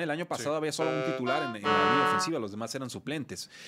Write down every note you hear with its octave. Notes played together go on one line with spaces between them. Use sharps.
C3
F4
D3 F#3